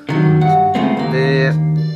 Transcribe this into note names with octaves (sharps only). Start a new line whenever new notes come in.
D3 D#3 F#3
G2 F#5
C#3 F3 G#3 A3 B3 C4
D#2 A#3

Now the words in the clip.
うん、で